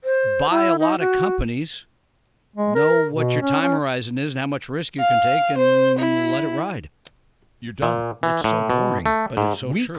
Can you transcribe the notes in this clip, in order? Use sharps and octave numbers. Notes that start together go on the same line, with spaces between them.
C5
E4
D#4
F#4
G#3
A#4
B2
C#4
C#4
F5
C5
E4
A#2
E3
A2
B2
A3
G#2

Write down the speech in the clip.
buy a lot of companies, know what your time horizon is and how much risk you can take, and let it ride. You're done. It's so boring, but it's so we true.